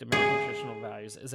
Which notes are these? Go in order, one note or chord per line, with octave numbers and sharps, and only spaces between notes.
G#4